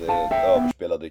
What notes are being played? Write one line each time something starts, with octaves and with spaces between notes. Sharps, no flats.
F5 A5
E5 G5
B3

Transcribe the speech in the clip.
överspelade